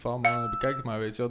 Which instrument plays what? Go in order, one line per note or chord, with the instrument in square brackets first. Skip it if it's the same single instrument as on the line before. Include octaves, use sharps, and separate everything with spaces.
[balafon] F5 [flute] E6